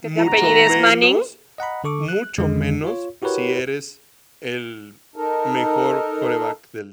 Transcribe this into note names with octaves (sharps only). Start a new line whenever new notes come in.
G#2 B2 F#4 A#5
D#5 F#5 A#5 B5
D3 A4 C#6 D6
F#6
F2 D3 D#3 G#3
F4 C#5
E4 F#4 G4 A#4 B4 C#5
D#4 A4 A#4